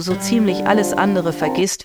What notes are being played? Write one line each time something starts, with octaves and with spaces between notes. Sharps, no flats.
G3
D3
F3
C4 A4 A#4